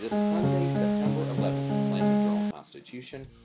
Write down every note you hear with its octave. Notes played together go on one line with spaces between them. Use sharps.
G#3
C#3
G#3
C#3
C#3
G#3
G#3